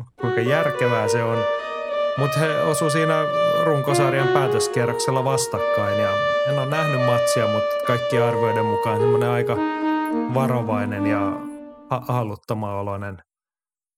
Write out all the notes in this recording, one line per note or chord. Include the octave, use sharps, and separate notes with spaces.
F#4
D5
B4
A#4
D5
D#5
D5
D#5
D5
D5
D5
F4
F#4
G#4
A#4
A#4
D5
D5
D#5
D5
D5
A#4
G#4
D#4
D#4
A#3
A#3
B3
D4